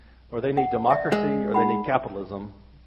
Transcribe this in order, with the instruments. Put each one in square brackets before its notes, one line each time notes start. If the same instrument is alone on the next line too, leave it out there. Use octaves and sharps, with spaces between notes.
[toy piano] F#5
D5 E5
[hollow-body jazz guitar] G#3 [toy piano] A#4
[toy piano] D#4 F#5 B5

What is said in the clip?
or they need democracy, or they need capitalism.